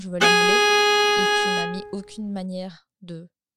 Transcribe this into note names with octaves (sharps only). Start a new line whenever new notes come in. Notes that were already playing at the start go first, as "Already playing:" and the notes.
G#4 G#5